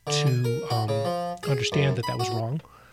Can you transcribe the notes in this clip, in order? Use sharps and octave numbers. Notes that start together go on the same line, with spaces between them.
D3
G#5
A#4
F#4
C#3
F3
G#4
F#2
B5
F#4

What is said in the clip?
to um, understand that that was wrong.